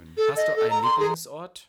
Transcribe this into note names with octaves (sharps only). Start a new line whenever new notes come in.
A4
D#5
A4
A#5
C6
G#4